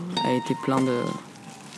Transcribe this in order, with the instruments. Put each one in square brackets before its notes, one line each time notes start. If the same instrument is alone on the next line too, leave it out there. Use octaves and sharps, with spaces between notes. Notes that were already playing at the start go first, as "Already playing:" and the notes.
[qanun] A#5
[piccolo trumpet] C6